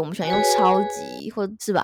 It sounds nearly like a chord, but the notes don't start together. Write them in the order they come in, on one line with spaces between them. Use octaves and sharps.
G#5 F#4 C#5 B4 G#4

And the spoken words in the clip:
我们喜欢用超级，或是吧？